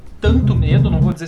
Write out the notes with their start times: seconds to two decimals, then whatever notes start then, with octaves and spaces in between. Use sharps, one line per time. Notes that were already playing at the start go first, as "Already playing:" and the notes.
0.25 D#2 A#2 C4
0.42 C3 G#3
0.55 D1 A#1
0.71 C3 D#3 E3 G#3
0.84 D1 C2 F3 A#3
0.98 C2 C#3 G#3